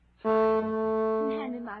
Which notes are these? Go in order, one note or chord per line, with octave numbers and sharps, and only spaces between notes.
A3
A3